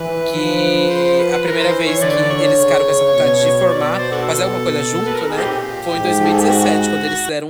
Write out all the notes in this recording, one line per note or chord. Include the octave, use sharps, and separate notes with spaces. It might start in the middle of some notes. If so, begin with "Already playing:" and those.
Already playing: E3 B4
F3
C5
C5
B4
B4
E3 A#4
C5
C#5
D3 A4 B4 D5
C#5
C#3
B2
B2 D5
D5
C5
D4 F#4 A4
B4
A#4
A4
G#4
A#2 C4 D#4 G4
G#2
A4
G#4
G4
F#4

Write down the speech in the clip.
que a primeira vez que eles ficaram com essa vontade de formar, fazer alguma coisa junto, né? Foi em 2017, quando eles fizeram